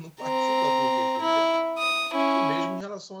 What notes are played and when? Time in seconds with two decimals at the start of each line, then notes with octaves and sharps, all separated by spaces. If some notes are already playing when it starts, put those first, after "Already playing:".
0.22 C4 A#5
1.21 E4
1.79 D#6
2.14 C#4 E4